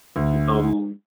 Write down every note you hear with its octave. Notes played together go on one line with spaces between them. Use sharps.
D2